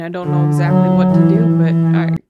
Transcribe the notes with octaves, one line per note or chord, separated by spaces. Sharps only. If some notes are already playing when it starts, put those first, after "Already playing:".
D3
F#3
E3
E3